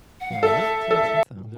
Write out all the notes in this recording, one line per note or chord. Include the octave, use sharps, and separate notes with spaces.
F#5
F5
A4 E5
A4